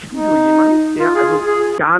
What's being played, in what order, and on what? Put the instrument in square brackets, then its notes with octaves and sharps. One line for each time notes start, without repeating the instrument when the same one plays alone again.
[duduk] D#4
F4
G#4
G#4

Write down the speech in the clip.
Studio jemand, der also gar